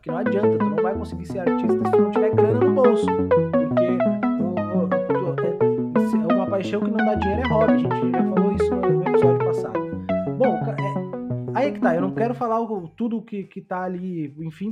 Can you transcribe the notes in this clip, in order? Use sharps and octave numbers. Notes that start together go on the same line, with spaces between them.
B3
A2 B4
A2 A4
G#3 B4
A3 A4
E2
E2
B2
B3 A4
A2
F#4
A2 F#4
G#4
G#3
B3 A4
A2
G#4
A2
F#4
G#3
A3 G#4
F#2
A4
F#2
B4
E3
B3 C#5
B2
D#5
B2
E5
G#3
B3 E5
G#2
G#2 D#5
F#3
B3 C#5
C#3 A4
B4
C#3
G#4
F#3
B2 A4
B2
A3 B4
A3
B3 D#5
A2
A2
G#3
A3 F#5
E2
G#5
E2
B5
D#3
B4
B3 C#5
B2
A4
B2
F#4
G#3
F#3 G#4
E2
G#4
B3
F#4
D#3
B3 G#4
A4
B2 G#4
B2 A4
F#3
E3 B4
F#2
F#2 E5
C#3
A3 F#5
C#3
C#3 B5
F#3
B3
B2
B2
G#3
B3
C#3
C#3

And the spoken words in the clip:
Que não adianta, tu não vai conseguir ser artista se tu não tiver grana no bolso, porque o, o- tu- é, é uma paixão que não dá dinheiro é hobby, a gente já falou isso no, no episódio passado. Bom, é, aí é que tá, eu não quero falar o- tudo que, que tá ali, enfim,